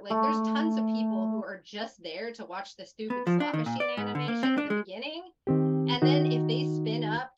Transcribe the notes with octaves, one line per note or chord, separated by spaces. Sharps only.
A3
B3
F3
D4
D#3
A#2
D5
G#2
D3
A#3
C4
D4
G#3
D#3 C4 G4
D#3 D#4 F#4